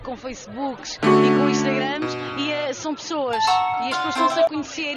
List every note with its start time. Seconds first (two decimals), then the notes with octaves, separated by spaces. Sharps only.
1.03 D3 A3 C#4 D4 F#4
2.02 B2
3.33 A5
3.47 F#5 A#5 C#6 E6
3.91 F4 F5 F#5
4.15 C4 E4 F4 C5
4.30 E4 G4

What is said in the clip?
com Facebooks e com Instagrams e uh, são pessoas e as pessoas estão-se a conhecer